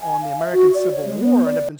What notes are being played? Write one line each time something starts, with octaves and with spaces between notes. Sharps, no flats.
G#5
F5
E5
F#4
D5
C#5
G#3
B3
D5